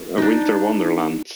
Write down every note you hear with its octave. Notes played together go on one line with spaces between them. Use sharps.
D4 D#4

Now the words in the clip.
a winter wonderland.